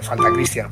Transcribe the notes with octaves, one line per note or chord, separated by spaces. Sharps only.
F3 D6